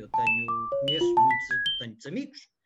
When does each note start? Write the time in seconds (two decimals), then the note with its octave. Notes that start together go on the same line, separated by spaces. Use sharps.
0.14 A5
0.27 E7
0.48 D6
0.72 C#5
0.88 F#7
1.01 F4
1.17 A5
1.31 B6
1.51 G#6
1.66 G7